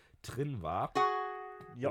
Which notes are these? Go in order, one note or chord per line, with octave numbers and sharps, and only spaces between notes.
F#4 G#4 F#5